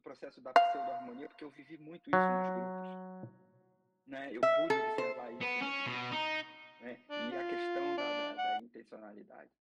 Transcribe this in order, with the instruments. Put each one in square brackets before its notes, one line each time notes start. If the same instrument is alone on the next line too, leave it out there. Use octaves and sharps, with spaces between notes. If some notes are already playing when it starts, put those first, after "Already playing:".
[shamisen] F5
[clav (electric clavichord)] F#3
[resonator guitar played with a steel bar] E5
A4
C5
[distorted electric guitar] B3
C#4
B2
D#4
[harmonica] D4
F4
D4
F#5